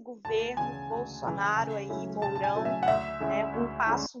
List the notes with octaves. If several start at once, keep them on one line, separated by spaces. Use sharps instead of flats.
D2 A5
C#3 E3 G#5
D2
C#3 E3
C#3
F#3 A3 C#4 E4
C#3 A5
A5
G#5
F#3 A3 C#4 E4
E5
F#5
D2 E5
D3 G#3 C#4 E4
D2
D3 G#3 C#4 E4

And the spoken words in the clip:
governo Bolsonaro aí, Mourão, né, um passo